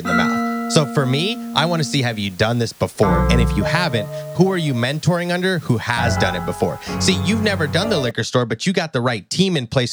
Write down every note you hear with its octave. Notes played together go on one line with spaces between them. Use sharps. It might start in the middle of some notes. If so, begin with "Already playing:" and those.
A#3 E6 F6 B6
B1 D3 F3
D#5
F#1 F#2 E5 G#5 F#6 B6
G#4 G5 G#5 B5 E6 F#6
G1 F#2 C#4 G#4 D#7
D4 G#4 D5 E5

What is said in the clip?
in the mouth. So for me, I want to see have you done this before? And if you haven't, who are you mentoring under who has done it before? See, you've never done the liquor store, but you got the right team in place